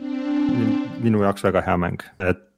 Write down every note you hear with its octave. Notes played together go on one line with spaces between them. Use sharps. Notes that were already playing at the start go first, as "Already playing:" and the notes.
Already playing: C4 D4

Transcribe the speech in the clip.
minu jaoks väga hea mäng, et